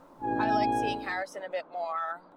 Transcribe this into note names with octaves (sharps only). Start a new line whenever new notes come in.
A1 B2 G#5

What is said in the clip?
I like seeing Harrison a bit more.